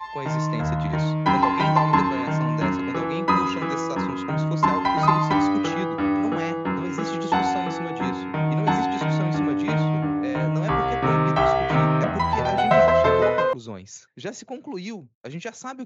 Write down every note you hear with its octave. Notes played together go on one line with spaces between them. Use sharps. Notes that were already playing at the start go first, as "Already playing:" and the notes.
Already playing: A5 C6
D#3
D#2
D#3
F#2 G5 B5
A5 C6
D#3 G5 B5
A5 C6
F#2 A5 C6
D#3
F#2
E3
F#2 B5 D#6
E3
F#2
D#3
F#2 A5 C6
G5 B5
D#3
D#6
A5 C6
G2 G5 B5
E3
G2
E3
F#2
E3
F#2 F#5 A5
E3
F#2
D#3
F#2 F#5 A5
D#3
G2
D#3
G2
D#3
C2
C3 D#3
C2 E5 G5
C3 D#3
E2
B5
A5
B2
G5
F#5
E2 C5 E5
C5 E5
B2 A4 C5
B4 D#5
C5